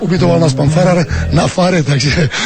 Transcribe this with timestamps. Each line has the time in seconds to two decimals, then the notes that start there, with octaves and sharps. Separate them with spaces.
0.18 C3
0.67 D#3
1.11 E1